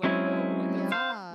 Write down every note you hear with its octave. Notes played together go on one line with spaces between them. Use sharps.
F#3 G#3 C4 C#4 E4
C5 F5